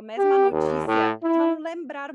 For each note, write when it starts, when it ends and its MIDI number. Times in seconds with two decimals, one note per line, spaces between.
0.18 0.48 67
0.51 0.83 39
0.87 1.10 45
1.24 1.50 64